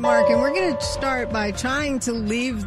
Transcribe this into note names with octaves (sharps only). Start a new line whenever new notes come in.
C#5 D5 A5 B5